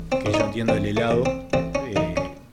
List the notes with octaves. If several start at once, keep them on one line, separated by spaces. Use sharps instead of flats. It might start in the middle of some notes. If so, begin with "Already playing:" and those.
Already playing: A1
C4
G#2
D#4
C#4
A1 C4
A3
A1
C4
A1 C4
C#4
A1 D#4
C#4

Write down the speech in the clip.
que yo entiendo del helado, eh,